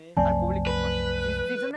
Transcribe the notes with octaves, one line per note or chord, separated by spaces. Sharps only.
C2 F#2 F3 A3 C4 D5 G#5 A5
B4